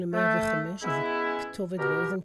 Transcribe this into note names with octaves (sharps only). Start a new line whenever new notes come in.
A3
E3 G#3 B3 C#4 E4
B2 G4 A#4